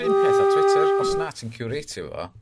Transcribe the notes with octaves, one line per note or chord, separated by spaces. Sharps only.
G4 D#6